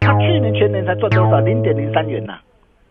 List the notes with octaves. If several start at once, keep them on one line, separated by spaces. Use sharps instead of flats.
G#2
A2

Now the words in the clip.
它去年全年才赚多少？零点零三元呐。